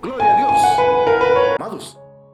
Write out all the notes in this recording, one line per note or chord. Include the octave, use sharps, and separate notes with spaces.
G#5
G#5
F#5
B4
A#4
B4
C#5